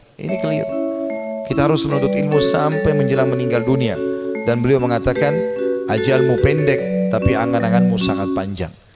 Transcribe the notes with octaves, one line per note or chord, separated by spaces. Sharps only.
A3 C#5 E5
C#4 E4
A3
C#4 E4
G3 B4 D5
C#4 F#4 A4 C#5
G3 A4 C#5
C#4 F#4
A3
C#4 F#4
A3
C#4 F#4
A3 G4 B4
C#4 F#4
A3 F#4 A4
F#4 A4
C#4 F#4 G4 B4
A4 C#5
F#3 B4 D5
C#4 F#4
F#3
C#4 F#4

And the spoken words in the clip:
ini keliru kita harus menuntut ilmu sampai menjelang meninggal dunia dan beliau mengatakan ajalmu pendek tapi angan-anganmu sangat panjang